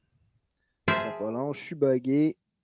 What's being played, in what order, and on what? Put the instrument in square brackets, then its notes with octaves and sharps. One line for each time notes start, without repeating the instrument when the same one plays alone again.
[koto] G#4 A#4 C5 E5 G#5 A5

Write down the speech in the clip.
ce sera pas long. Je suis buggé.